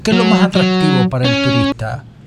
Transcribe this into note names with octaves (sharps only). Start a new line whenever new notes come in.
F#3
F#3
C#4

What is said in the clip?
¿Qué es lo más atractivo para el turista?